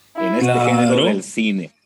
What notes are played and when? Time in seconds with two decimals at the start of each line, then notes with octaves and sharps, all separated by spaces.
0.16 E4
0.44 F#4